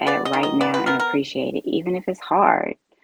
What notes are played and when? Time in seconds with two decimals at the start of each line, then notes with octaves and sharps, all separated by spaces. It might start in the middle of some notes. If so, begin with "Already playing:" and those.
0.07 B3 D5
0.25 D#5
0.33 D#3
0.43 D#5
0.61 B3 D5
0.74 B4
0.86 B3 A#4
1.00 A#4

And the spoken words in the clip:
at right now, and appreciate it, even if it's hard.